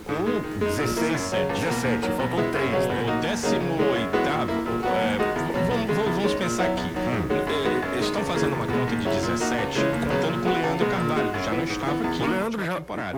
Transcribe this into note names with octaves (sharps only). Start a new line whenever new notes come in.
G#2
D#3 G#3
D#3
G#3 D#4
A#2
A#3 E4
F#2
C#3 F#3
C#2
B2 A#3
D#2
D#3 F#3 A#3
B2
G#3 B3 E4
F#2
C#3 F#3 C#4
B2
A#3 D#4 F#4
D#2
C#3 F#3 A#3 D#4
C#3
E3 G#3 C#4
F#2
E3 G#3 B3 F#4
A#2
A#3 E4
A#2
F#3 B3 F#4
D#2
D#3 G#3 D#4 F#4
E2
B2 F#3
E2
C#3 G#3
E2
D#3 G#3 C#4
A#2
F#3 B3 E4
E2
D#3 F#3
G#2
D#3 G#3 C#4 F#4
F#2
D#3 G#3 B3 F#4
F#2
D#3 G#3 D#4
C#2
C#3 E3 A#3
E2
B2 G#3
D#2
C#3 F#3 C#4 E4
A#2
A#3 D#4 F#4
C#2
C#3 E3 G#3 C#4
D#2
C#3 F#3 B3
A#2
G#3 B3 F#4
C#2
B2 G#3
A#2
G#3 D#4 F#4
F#2
E3 B3
G#2
E3 B3
E2
D#3 A#3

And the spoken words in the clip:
Com 16. 17. 17. Faltam três, O né? 18 é, vamos, vamos vamos pensar aqui. Hum. É, estão fazendo uma conta de 17, contando com o Leandro Carvalho, já não estava aqui. O Leandro, já, temporada.